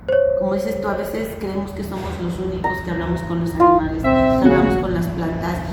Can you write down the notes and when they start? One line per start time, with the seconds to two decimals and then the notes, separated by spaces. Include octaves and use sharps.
0.09 C5 C#5
2.64 A#5
3.60 F4
4.04 C4 E5
4.45 C#3 F#4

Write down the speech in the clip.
como dices tú, a veces creemos que somos los únicos que hablamos con los animales, que hablamos con las plantas,